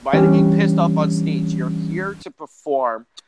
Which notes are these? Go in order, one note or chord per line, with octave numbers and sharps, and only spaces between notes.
E3 G3 C#4 D4